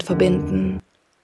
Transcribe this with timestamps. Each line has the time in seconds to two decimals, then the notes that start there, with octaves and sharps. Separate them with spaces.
0.09 F1 D#2 D3 D#3